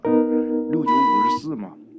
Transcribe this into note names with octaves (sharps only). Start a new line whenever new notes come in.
B3 D#4 A#4
B5